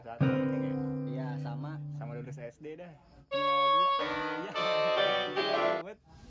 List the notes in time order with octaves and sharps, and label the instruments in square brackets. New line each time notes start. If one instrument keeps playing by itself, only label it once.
[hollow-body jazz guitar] D3 B3 C4 A#4 B4
[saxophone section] C#5
D#3 B3 D4
F#4 A4 C5 D5 D#5
F#3 G3 B3 F#4 G4 D5
F#3 G#3 E4 G4
F2 E3 G3 D4 F4 E5